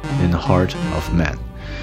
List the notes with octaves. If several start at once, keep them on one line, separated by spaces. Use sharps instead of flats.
D#3
C#3
C#3
F3
D#3